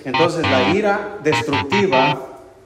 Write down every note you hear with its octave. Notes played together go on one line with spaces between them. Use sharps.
C3
G2
A#2
G2
A#2
D3